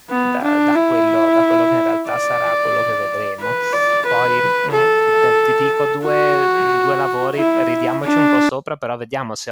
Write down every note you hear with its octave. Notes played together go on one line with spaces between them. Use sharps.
B3
D4
E4
D5
B4
D5
B4
A4
F#4
E4
D4